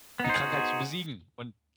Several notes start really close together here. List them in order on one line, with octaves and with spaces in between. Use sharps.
B3 D#4 C5 G#4 F#4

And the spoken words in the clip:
die Krankheit zu besiegen und